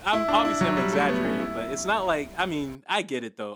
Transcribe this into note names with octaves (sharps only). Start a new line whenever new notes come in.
E4
D4
E4
F#3
G3
A3
B3
C#4
E4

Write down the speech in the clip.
I'm obviously I'm exaggerating, but it's not like. I mean, I get it though.